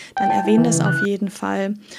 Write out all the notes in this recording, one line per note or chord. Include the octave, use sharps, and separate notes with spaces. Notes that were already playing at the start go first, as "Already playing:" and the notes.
G5
A5
E4
E3
C#3
F#6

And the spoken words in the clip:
dann erwähne das auf jeden Fall